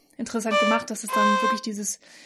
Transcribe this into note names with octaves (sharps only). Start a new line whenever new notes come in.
D5
C5